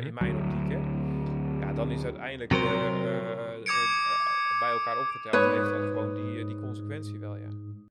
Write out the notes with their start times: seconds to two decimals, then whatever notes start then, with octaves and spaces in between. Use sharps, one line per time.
0.21 D2 F#3
2.51 C3 F#3 A#4 C5
3.66 D6 D#6 G#6 C#7 D7
5.33 G#2 B4 C#5 D#6